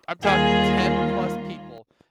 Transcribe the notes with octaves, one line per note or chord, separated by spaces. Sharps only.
D#2 D#3 G3 A#3 F4 G#4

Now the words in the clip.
I'm talking ten plus people,